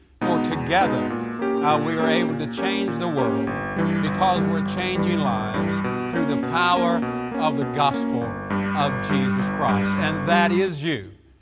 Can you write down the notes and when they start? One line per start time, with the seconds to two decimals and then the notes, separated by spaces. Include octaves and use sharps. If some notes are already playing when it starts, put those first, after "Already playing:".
0.21 B2 G#3 B3 D#4
0.51 E2
0.81 B2 G#3 B3 D#4
1.10 A#2
1.39 A#3 C#4 G4
1.70 A#2
1.99 A#3 C#4 G4
2.29 A#2
2.58 A#3 C#4 G4
2.88 A#2
3.17 A#3 C#4 G4
3.47 G1
3.76 G2 E3 G3
4.06 G1
4.35 G2 E3 G3
4.65 G1
4.95 G2 E3 G3
5.25 G1
5.54 G2 E3 G3
5.84 B2
6.13 A#3 C#4
6.43 B2
6.73 A#3 C#4
7.02 B2
7.32 A#3 C#4
7.61 B2
7.91 A#3 C#4
8.21 G1
8.50 G2 G3
8.80 G1
9.09 G2 G3
9.39 G1
9.68 G2 G3
9.98 G1
10.27 G2 G3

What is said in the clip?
for together uh, we are able to change the world because we're changing lives through the power of the gospel of Jesus Christ. And that is you.